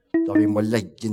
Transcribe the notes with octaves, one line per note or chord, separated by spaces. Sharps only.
E4
D#4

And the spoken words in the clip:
da vi må legge